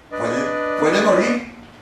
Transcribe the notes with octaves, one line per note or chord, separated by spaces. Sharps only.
D4 B4 D5 D#5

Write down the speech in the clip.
puede, puede morir,